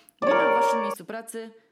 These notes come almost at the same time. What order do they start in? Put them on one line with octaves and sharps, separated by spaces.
D5 C#5 A#4